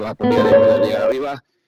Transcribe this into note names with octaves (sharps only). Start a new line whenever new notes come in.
B3
A#4
C5
A4
C#5